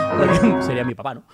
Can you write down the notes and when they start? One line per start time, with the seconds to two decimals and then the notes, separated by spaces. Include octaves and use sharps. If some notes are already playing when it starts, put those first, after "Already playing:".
Already playing: G#1 D#5
0.10 F#2 F3 G#3
0.27 C2 C#5
0.46 C3 F#3
0.64 C2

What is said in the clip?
porque sería mi papá, ¿no?